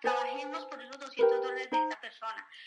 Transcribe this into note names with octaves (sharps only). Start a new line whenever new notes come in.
B4 C5 G#5 A5
G4 A#4 B4
D#4 C5 A#5